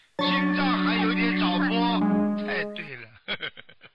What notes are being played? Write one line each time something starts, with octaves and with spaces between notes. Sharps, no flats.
F#3 D4 C#6 A6
G#3